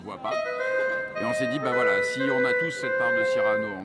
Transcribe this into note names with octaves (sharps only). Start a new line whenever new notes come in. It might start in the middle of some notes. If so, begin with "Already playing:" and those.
E5
D#5
B4
C5
D#5
A4
B4
C5
B4
C5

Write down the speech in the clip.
voient pas. Et on s'est dit, bah voilà, si on a tous cette part de Cyrano en